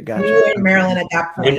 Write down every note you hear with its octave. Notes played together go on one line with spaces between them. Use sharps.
C#5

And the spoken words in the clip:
Gotcha. We were in Maryland at that point.